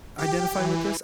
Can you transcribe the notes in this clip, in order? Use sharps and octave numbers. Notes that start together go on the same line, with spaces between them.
G4
E3